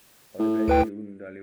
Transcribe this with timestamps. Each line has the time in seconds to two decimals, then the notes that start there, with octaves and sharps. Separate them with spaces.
0.39 A2
0.68 D2 B4 G5